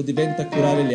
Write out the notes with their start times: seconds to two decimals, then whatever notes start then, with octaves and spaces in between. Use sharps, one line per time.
0.17 F4
0.52 C3 D#3 F#3 D#4
0.75 F4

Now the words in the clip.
diventa curare gli